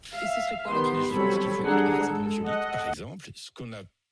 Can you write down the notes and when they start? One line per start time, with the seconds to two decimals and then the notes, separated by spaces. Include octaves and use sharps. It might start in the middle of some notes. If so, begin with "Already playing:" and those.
0.14 E5 F5
0.69 D#3 B3 G4 C6
1.11 F#3 G3 C4 A4 C#5 B5
1.64 G3 D4 G#4 A4 F#5 A#5
2.02 G#3 A4
2.46 A4 D#5 F#5